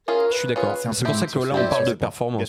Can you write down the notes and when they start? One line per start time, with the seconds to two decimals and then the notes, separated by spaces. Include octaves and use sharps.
0.08 C#4 F4 G#4 A#4
0.32 B4
0.56 C#4 F4 G#4 B4
1.05 C4 E4 G4
1.54 C4 E4 G4 D5
1.69 C#5